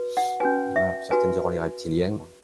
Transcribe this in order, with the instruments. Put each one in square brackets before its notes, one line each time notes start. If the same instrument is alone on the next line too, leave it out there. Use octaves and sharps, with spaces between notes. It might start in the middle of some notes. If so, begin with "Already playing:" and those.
Already playing: [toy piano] F#4 B4
F#5
C#4 F#4 B4 G#5
E5
F#4 B4 G#5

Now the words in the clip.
Certains diront les reptiliens,